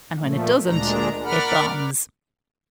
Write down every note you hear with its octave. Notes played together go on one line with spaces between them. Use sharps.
A#2 F3 A3
D2 A#2 G#3 D4 A#5
A#4 D5 F#5 B5 F6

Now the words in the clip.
And when it doesn't, it bombs.